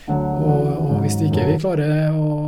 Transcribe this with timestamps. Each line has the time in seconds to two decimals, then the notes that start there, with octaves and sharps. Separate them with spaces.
0.07 D2 D3 F#3
0.48 C#3 E3 B3 F#4
0.89 G#2 F#3 C#4
1.30 F#2 D3 F#3 A3